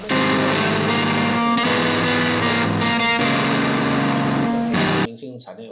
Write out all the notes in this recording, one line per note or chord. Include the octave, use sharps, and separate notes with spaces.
G#2 D#3 G3 C4
A3
A#3
A#3
G#2 E3 G#3 B3
B3
A#3
A#3
A#3
E2 C#3 G#3 A#3
F#2 D#3 G3